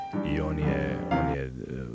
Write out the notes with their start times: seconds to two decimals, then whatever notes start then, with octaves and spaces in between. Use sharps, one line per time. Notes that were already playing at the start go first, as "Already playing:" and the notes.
Already playing: G5
0.13 G2 E3 G3
0.62 F2 D3 G3
1.11 C3 E3 F5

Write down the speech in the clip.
i on je, on je e,